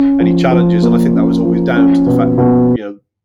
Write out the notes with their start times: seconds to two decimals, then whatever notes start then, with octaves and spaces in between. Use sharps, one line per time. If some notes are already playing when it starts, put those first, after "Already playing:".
Already playing: C#4
0.20 F3
0.51 F3
0.82 A#3
1.13 C#4
1.44 F3
1.75 C#4
2.06 B2
2.38 B2